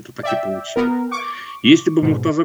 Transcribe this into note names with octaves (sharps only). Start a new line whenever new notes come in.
D5 E5 G5
B3 A#4
C#6 D6
G#2 B2